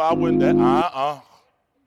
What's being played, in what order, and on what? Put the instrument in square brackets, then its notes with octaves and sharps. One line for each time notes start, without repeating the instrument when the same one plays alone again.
[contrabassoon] G#1 [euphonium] F4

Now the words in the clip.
I wouldn't. Uh uh.